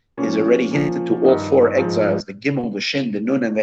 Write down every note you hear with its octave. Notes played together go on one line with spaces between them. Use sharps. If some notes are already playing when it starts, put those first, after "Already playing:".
A#2 F3 C#4
A#2 F3
G2 D#3 D#4
G#2 F3